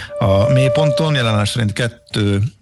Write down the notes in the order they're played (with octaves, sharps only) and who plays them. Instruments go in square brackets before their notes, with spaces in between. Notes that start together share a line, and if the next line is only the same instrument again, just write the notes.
[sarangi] D5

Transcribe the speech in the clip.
A mélyponton jelenás szerint kettő